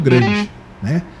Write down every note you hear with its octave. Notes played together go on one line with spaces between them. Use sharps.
F3
F4
G4
G#3